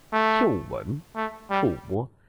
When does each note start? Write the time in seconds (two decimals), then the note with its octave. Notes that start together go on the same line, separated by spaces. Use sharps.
0.13 A3
1.16 A3
1.50 G3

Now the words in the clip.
嗅闻、触摸、